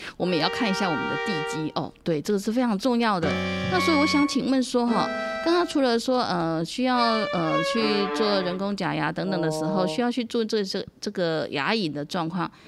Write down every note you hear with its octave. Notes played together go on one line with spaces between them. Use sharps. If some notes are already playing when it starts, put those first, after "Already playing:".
G4 A#4
F#2 C4 C#4 D5
C#6
G#3 A3 B3 E5 G5
D5
C#5
D3
D#3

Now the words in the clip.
我们也要看一下我们的地基哦。对，这个是非常重要的。那所以我想请问说哈，刚刚除了说呃需要呃去做人工假牙等等的时候，需要去做这这这个牙龈的状况。